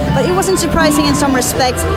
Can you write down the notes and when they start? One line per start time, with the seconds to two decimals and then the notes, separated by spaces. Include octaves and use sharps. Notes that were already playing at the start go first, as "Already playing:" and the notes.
Already playing: D#3 G3 C4
0.10 A5
0.28 B5
0.53 C6
0.79 D3 F3 A#3 D4 C#6
0.95 B5
1.04 C6
1.30 F#5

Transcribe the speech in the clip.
But it wasn't surprising in some respects.